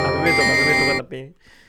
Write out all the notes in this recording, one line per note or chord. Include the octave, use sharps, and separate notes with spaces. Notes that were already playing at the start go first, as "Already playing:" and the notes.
Already playing: G1 F2 C3 A#6 D7
C7
A#6
C7
C7